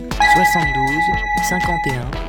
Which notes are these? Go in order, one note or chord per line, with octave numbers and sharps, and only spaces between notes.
G#5 B6